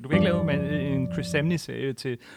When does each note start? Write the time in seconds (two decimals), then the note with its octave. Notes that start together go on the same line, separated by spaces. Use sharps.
0.12 E2 G2 F3 D5